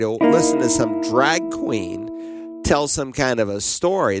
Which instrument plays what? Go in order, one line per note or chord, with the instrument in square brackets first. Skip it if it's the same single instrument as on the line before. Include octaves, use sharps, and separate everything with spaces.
[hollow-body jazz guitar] A#3 D#4 E4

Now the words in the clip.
to listen to some drag queen tell some kind of a story.